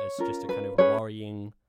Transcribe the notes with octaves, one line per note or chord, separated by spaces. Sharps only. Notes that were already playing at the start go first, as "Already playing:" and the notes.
Already playing: C#5
C#4 F4 A#4
B4
C#4 G#4 B4 C#5